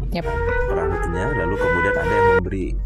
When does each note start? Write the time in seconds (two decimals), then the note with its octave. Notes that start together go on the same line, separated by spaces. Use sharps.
0.23 A#4
0.45 B4
0.67 G4
0.80 A4
0.90 G#4
1.12 A#4
1.56 B4
2.02 A#4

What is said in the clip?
Yep. nah, perahunya, lalu kemudian ada yang memberi